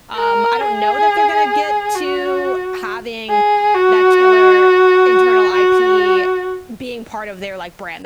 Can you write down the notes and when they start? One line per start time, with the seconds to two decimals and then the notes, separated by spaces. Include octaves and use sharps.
0.16 A#4
0.61 G#4
1.95 F#4
3.30 G#4
3.75 F#4
5.53 F#4